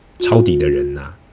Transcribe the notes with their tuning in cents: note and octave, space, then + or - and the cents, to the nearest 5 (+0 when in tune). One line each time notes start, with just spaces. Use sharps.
F4 +45